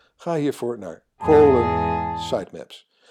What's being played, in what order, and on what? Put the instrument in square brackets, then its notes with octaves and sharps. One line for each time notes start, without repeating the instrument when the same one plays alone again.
[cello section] E2 G#2 G#4 [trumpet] A5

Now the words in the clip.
Ga hiervoor naar Crawlen Sitemaps.